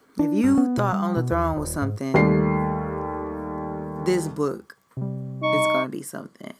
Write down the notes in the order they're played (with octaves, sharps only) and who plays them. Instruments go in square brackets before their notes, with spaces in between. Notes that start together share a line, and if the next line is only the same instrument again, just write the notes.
[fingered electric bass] D4
G2
B3
B2
G3
B2
D#2
D#1
G#2
[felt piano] D#2 G3 A3 C7
[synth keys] C3 G3
[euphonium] D#4 [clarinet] C#6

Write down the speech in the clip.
If you thought On the Throne was something, this book is gonna be something.